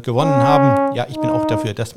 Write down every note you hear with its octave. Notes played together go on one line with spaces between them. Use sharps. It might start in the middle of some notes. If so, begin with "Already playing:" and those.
C#4
D#4